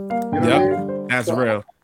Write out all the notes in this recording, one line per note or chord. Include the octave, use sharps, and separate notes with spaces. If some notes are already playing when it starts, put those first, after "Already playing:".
Already playing: G3
A#3 F5
G2 G5
D3 G5
F5
G3
C5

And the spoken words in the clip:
you know yep. I mean? That's so real.